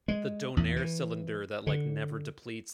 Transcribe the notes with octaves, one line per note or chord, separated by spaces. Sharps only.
G#3
E2
E3
D3